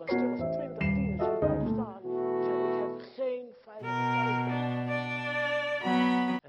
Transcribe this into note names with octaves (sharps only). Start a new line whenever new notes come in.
B2 F#4 A#4 C#5 C7
A1 C5 E5
D#1 G2 C7 E7
F4 F#4 A4 D#5 E5
G1 C#2 C#3 D#4 D#5
A#2 A3
B2 E3 A3 F#4
B2 A#4
D4
D4 D5
F#3 B3 B5